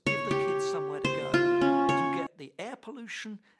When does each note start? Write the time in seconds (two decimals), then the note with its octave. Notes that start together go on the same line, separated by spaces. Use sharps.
0.07 C#5
0.31 G4
1.05 C5
1.34 F4
1.61 C#4
1.89 C#5